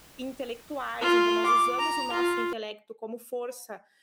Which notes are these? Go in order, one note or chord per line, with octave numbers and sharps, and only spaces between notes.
F4
D6
A#5
F4